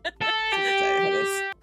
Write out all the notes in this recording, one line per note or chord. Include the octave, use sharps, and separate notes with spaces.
A4
G4